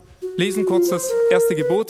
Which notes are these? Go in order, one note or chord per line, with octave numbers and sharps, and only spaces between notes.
F#4
F#4
F4
C5
A#4
B4